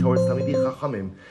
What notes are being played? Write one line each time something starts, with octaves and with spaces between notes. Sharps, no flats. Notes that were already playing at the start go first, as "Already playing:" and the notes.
Already playing: A2 F3 C4
C5
C5
C5